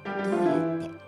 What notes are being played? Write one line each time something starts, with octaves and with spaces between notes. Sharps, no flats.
G3 G4
G3 G4
F3 F4
E3 E4